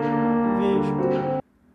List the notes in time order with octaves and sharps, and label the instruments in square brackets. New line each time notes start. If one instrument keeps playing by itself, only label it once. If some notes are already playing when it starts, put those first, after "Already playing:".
Already playing: [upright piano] D3 D4 [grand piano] A#3
[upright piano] D#2
G3
D3
[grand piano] C4 [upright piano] F#4
[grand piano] C4